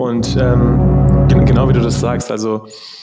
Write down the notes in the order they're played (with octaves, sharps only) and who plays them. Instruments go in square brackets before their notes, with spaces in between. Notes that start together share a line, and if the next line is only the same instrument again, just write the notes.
[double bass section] B1 G2 C#3 F#3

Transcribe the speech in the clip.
Und ähm, gen genau wie du das sagst, also